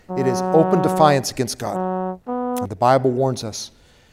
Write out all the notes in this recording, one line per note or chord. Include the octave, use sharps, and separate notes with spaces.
F#3
F#3
B3